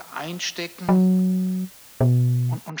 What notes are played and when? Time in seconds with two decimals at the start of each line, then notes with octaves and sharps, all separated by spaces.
0.89 F#3
2.01 B2